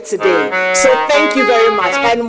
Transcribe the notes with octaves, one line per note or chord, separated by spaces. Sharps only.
G#2
F#3
D#3
G#3
G#4
F#3
C#4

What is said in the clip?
today. So thank you very much. And